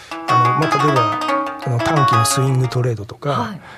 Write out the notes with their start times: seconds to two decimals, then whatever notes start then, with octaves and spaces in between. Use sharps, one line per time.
0.11 E3
0.28 D#3 F#4
0.45 G#3
0.62 D#3 E4
0.72 G#4
0.79 D#3 F#4
0.88 E4
0.96 D#3 D#4
1.12 B3
1.21 D#4
1.28 D#3 C#4
1.46 D#3
1.62 C#3
1.79 E3 E4
1.96 C#3 F#4
2.13 C#3 G#4
2.31 C#3
2.47 E3
2.64 A#3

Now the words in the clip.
あのまあ、例えばあの短期のスイングトレードとか、はい、